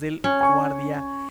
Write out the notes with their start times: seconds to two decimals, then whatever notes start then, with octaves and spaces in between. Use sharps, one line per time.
0.24 C#4
0.41 G#5 C#6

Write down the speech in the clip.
del guardia,